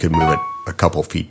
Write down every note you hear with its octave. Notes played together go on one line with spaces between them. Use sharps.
A#5
F#5
C#6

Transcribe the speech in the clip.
could move it a couple feet